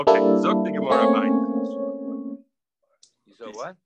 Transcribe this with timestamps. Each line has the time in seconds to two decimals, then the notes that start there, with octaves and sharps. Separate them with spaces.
0.07 G3 A#3 D4 E4 A4
0.90 A3 A#3 C4 C#4 C#5